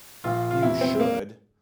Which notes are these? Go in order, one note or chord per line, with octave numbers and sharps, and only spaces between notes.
A#1 A#2 F3 F4
F4
E2 C3 E3 E4
C4
A#3